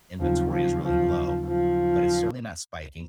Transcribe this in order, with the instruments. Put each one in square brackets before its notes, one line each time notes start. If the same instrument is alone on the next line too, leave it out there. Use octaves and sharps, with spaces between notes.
[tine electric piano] D#2 C#3 F#3 C4 D#4 [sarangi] F3
[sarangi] F3
F3
F3